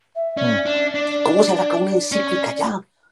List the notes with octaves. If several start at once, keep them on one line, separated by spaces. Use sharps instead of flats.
E5
C#4 D5
D4
D4
C#4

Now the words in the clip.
Mm. ¿Cómo se ha sacado una encíclica ya?